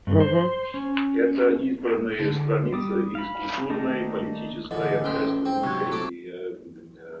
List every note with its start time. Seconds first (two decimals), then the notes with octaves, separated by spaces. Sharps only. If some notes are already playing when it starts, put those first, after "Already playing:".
0.07 G2
0.20 C5
0.74 C#4
2.20 D3
2.73 G3 D6 D#6
3.15 F5 B5
3.70 D#3 A3 A#3 D4 D#4
4.71 G#1 A#2 D3 E3 A4 D#5
5.04 A1 C#4 A4 G5 C6
5.45 C4 C5 G5
5.63 C3 F#3 C#6 G#6
5.91 A3 A4 D6